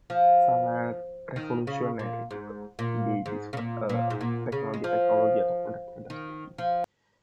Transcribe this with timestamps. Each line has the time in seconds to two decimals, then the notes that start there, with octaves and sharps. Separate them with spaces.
0.10 F3
1.36 D#3
1.67 C#3
1.99 A#2
2.31 G#2
2.79 A#2
3.26 G#2
3.53 C#3
3.57 A#2
3.89 A#2
4.10 G#2
4.21 A#2
4.52 C#3
4.74 G#3
4.84 F3
6.10 D#3
6.58 F3